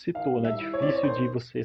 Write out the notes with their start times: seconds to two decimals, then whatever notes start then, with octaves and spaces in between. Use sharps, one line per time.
0.15 D#3 F5
0.36 G3
0.45 E5
0.59 E4
0.74 C#5
0.81 C4 D5
0.89 C#5
1.03 D#3 C5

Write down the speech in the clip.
citou, né? Difícil de você